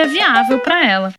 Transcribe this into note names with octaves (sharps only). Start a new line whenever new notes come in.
D#5
F#5
G5
B4
F4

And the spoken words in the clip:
é viável para ela.